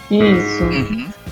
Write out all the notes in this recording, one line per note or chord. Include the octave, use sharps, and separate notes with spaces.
G#2